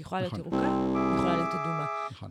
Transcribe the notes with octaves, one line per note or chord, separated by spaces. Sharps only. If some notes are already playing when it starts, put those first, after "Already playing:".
C2 C4
G#4 E5 D6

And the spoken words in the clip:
יכולה להיות נכון. ירוקה ויכולה להיות אדומה. נכון.